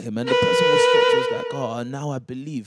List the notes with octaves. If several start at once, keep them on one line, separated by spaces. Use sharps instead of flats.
A#4 B4